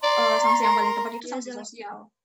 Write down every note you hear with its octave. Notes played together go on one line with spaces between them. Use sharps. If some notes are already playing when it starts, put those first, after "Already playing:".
D5 A#5 C6
A#4